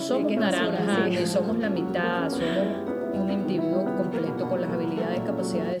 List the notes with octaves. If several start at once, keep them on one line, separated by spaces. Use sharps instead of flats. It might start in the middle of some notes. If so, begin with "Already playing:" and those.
Already playing: C#4 E4
G#3
G#3
C#4
E4
F3
G#3
A2
A2
F3
G#3
A#3
C#4
F#3
F#3
A#3
C#4
B3
E4
G#3
G4
B3
E4
G3
B3
D#3
E4
G3
B3
F#3
A#3
B2
B2
F#3
A#3
F#3
A3
A#2
C#4
F#3
A3